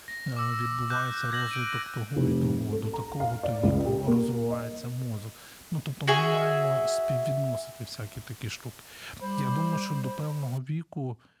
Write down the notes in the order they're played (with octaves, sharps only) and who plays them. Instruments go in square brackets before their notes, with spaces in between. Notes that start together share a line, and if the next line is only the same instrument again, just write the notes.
[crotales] A#6
D6 E6
D6 F#6 G6
G6 G#6 A#6 F#7
D7 D#7
[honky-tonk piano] F1
A4
A#5
F5
D5
C#2
G4
A#3
D#5
[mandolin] F#4 G#4 E5 G#5
[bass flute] G3 [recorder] C5 [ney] B5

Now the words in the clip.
е, відбувається розвиток того і того, до такого-то віку розвивається мозок. Ну тобто ми маємо співвідносити всякі такі штуки. Я думаю, що до певного віку